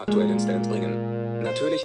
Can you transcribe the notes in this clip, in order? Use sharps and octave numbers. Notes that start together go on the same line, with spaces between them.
A#2 G#3
C5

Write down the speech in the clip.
aktuellen Stand bringen. Natürlich